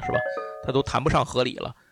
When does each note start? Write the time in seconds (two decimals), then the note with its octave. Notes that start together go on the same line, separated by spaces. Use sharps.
0.02 F#5
0.14 D#5
0.26 C#5
0.37 A4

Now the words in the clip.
是吧？它都谈不上合理了，